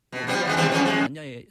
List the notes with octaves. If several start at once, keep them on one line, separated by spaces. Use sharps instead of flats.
B2
F3 G3 B3
D#2 E3 G#3
G3 B3 C4
F3 C#4
G#3